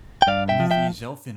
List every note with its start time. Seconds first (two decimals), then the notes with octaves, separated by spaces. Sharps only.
0.22 G5
0.27 G2 D5 F5
0.49 E5 G5
0.60 F3
0.71 E5 G5